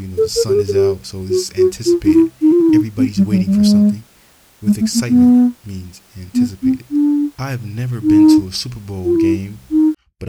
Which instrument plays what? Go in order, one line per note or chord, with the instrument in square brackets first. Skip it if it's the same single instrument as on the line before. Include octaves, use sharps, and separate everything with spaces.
[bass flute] A4
A#4
G4
G#4
G#4
G4
F#4
F#4
F4
D#4
E4
D#4
F4
E4
D#4
C4
G3
G3
F#3
G3
G#3
G#3
A3
A#3
B3
B3
C4
D4
D#4
F4
E4
D#4